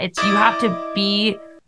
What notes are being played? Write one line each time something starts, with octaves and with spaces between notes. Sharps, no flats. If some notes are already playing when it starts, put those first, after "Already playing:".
E4 D5 D#5 D6